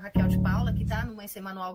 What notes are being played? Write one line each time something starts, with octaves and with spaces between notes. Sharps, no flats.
A1 D2 F#3